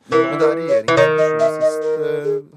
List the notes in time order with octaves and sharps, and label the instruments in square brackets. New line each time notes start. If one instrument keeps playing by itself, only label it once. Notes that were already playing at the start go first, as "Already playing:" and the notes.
[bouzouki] E3 [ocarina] A#4
[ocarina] A#4
C#5
[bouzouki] E3
[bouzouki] D#3 [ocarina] C#5
[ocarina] D#5
E5
D#5
A#4
G#4